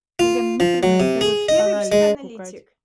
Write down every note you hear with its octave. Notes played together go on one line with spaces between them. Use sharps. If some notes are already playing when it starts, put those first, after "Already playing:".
F4
F3
F#3
C3
G#4
D#5
G#3